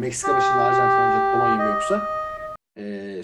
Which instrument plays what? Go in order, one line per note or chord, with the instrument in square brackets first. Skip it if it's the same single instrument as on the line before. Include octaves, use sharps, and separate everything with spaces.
[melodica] G4
D#5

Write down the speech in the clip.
Meksika başında Arjantin oynayacak Polonya mı yoksa. E,